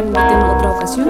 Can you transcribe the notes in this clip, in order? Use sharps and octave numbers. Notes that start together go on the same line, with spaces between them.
A#4 D#5 F#5 A#5 C#6 G#6